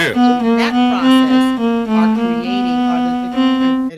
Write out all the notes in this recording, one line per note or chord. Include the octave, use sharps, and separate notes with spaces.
B3
A#3
B3
C4
C4
A#3
A3
A#3
B3
C4